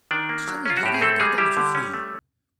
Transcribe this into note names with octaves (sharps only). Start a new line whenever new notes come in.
D#3 D4 D5
A#3
F#3
C#4 F4
F#4
A2 G4
G#4
A3 C4 A4
G3 G#3 G#4
G3 E4 G4
D3
C#4
A3